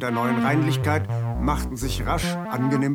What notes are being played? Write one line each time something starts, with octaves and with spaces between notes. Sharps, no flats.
A#3
C3
G2
A#2
B1
F#1
F3
A3